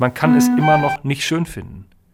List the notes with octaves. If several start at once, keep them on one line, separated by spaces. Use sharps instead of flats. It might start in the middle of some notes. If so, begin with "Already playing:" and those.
B3
G5